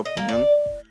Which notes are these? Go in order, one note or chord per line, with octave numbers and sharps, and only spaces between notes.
D#5
A#3
D5